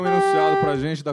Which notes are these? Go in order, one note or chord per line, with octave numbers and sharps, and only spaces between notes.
G4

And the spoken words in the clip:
o enunciado pra gente da